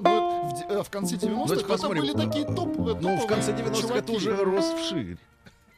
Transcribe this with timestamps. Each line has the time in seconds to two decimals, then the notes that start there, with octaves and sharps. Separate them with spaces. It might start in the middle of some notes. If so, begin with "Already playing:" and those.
0.05 F4
1.02 F3
1.22 A3
1.35 F#5
1.50 G4
1.67 F#3
1.80 A#5
2.02 G#4
2.14 A2
2.30 D#5
2.48 A1
2.65 D#4
2.78 F2
3.07 G5
3.32 C2
3.64 C3
4.30 G3
4.57 E4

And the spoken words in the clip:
ну, это в, э, в конце 90-х, Ну, это посмотрим. были такие топ э, Ну, в конце 90-х это чуваки. уже рос вширь.